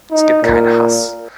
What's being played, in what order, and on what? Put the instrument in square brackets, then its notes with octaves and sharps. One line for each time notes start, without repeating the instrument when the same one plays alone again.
[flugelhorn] D#4
[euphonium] A#2 [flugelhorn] A#4